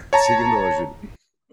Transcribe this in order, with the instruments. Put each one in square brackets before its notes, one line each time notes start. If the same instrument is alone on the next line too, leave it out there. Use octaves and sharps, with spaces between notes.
[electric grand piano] C#5 A5 A#5